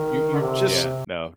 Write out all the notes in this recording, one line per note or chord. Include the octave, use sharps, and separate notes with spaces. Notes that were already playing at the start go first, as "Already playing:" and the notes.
Already playing: D#3
D3
C3
C3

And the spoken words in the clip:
You, you're just yeah no.